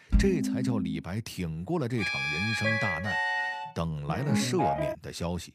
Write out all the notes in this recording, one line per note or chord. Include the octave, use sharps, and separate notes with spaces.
G#3 C4
G#5 D6
C#5 G#6 B6
F#5 A5 A#6
E3 A#4
G#3 C#4
B2
D#5 F5 G#5
E4 D#5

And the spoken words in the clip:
这才叫李白挺过了这场人生大难，等来了赦免的消息，